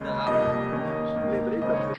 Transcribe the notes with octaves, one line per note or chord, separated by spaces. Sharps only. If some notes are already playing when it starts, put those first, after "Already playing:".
Already playing: D#2 C#3 G#3 C#4
F2 C3 G3 A#3 D#5
D#2 D#3 A#3 C#4
G#2 D#3 A#3
D#2 C#3 G#3 C4 D#4 D#5
C#5